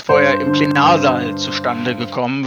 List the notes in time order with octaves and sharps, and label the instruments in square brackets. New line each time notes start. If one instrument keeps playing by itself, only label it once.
[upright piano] G2 C5
D3
G2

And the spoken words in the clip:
Feuer im Plenarsaal zustande gekommen